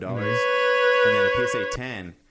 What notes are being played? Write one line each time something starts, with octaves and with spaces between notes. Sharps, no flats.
B4 C#5